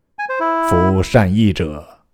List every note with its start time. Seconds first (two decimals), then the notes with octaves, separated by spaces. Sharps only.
0.19 G#5
0.29 C5
0.40 E4